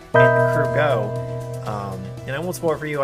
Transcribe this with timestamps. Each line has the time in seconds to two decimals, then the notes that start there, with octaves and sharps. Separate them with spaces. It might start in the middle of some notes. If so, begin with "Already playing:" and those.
0.14 B2 A#4 D#5 E5 B5 G6